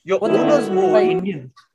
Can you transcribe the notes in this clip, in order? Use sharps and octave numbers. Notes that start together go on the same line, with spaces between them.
D3 D#3 B3 E4
F#4